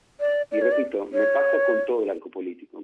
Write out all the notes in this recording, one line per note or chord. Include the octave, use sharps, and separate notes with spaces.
D5
D5
C#5
D5
C#5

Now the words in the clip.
y repito, me pasa con todo el arco político.